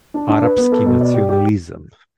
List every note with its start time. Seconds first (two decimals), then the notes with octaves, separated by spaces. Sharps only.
0.14 D4
0.29 D4
0.44 B4
0.57 B3
0.72 A4
0.86 B2
1.01 D5
1.14 G4
1.29 G4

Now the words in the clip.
arapski nacionalizam